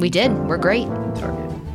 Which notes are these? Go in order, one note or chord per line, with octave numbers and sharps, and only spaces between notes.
F2 D3 G3 C4 F4
D3 G3 C4 F4
A2 E3 A#3 E4
E2 E3 A#3 E4 G4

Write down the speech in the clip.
We did. We're great. Target.